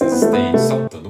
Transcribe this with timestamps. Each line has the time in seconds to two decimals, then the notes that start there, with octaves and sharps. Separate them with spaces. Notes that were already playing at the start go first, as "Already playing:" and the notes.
0.01 E3 C4
0.12 B3
0.22 A3
0.27 E3
0.33 B3
0.54 C3 A3